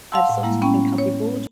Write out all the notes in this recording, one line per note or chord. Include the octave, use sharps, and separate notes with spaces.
F5 F#5 A5 C6 E6
A2
G3 G#3 A#3 E4
B3 C#4 G5 C#6
C#5